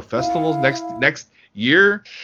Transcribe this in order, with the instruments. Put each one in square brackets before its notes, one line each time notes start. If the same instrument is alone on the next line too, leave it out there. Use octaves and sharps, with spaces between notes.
[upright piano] E4 [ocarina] F5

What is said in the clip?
festivals next next year.